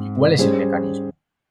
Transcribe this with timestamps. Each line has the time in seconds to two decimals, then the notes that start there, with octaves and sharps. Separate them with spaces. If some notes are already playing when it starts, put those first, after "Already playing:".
Already playing: G#2 C4
0.39 G3 C#4 G#4 C5